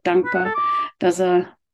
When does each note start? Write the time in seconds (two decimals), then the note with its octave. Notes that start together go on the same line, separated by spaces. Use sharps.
0.25 B4
0.35 F#5
0.45 A4
0.54 D6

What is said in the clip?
dankbar, dass er